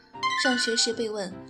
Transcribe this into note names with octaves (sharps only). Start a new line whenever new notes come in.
C6
B6
A6
F#6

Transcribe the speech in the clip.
上学时被问